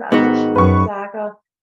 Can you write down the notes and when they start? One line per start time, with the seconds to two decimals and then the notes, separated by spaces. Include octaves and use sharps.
0.12 G#2 D#3 B3 F#4
0.56 F#2 B4 C#6